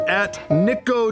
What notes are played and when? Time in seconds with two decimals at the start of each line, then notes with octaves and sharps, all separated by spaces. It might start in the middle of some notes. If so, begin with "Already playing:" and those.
Already playing: D#5
0.50 D#5